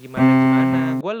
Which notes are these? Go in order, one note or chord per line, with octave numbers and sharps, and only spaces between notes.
C3